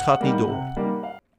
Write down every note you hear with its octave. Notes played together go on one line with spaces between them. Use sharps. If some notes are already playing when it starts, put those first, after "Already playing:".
Already playing: F#5
D#3 G3 A#3
C3
D#3 G3 A#3
F5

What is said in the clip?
gaat niet door.